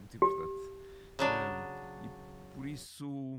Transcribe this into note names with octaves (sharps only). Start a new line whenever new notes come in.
G4
C#3 F#3 D4